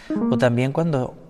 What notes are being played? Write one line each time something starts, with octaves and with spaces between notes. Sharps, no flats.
D#4
G#3
A#3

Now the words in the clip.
O también cuando